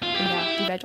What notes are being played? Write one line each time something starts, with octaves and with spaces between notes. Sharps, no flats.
F4
G4
G4
E4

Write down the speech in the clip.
oder die Welt